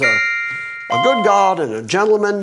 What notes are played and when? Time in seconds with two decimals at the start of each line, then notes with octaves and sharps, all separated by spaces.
0.02 F6 A#6 C7 D7
0.91 F5 C6